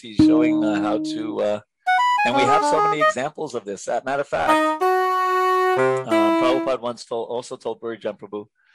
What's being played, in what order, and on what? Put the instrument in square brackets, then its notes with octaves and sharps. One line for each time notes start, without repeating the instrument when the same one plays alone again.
[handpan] D#4
[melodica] F#5
B5
G#5
C#4
G#4
D4
G#4
D#5
[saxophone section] D#4
F#4
C3
E4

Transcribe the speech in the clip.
He's showing uh, how to, uh, and we have so many examples of this. As matter of fact, um, Prabhupada once told, also told Burijan Prabhu